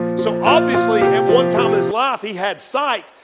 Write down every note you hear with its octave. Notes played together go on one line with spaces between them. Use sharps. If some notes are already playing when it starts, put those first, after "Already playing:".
Already playing: A#2 F3
F3
A#2 F4
A#2 F4
C3 G4
F3
C3